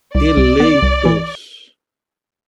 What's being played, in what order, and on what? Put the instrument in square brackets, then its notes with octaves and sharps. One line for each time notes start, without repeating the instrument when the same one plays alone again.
[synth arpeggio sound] C2 [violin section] D5
[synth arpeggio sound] C2
B3
C2
E3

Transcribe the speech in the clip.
eleitos.